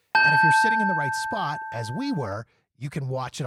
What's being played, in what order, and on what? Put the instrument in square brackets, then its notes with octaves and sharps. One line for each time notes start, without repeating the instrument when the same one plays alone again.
[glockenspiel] A5 G6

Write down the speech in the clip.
And if you're sitting in the right spot, as we were, you can watch it